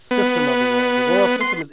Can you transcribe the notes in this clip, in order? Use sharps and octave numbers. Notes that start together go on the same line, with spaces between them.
B3
C6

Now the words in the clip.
system of the world. The world system is